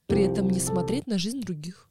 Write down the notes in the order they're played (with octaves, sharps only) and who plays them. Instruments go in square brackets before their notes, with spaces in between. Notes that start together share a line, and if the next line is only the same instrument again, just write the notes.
[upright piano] C2 C3 F3 G4
A4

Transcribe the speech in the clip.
При этом не смотреть на жизнь других.